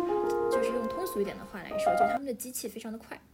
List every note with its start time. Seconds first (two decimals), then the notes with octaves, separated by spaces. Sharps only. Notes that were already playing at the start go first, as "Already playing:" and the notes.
Already playing: F4
0.09 G#4
0.24 A#4
0.52 C5
1.71 D#5
1.86 F5
2.01 F5